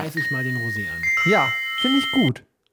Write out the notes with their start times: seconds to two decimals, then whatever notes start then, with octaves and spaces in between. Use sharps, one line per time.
0.17 A#6
1.03 C7
1.17 E6
1.78 G7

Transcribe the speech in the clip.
greife ich mal den Rosé an. Ja, finde ich gut.